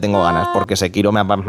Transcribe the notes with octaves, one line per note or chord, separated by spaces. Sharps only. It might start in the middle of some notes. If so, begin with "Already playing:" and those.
F4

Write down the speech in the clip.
tengo ganas, porque Sekiro me,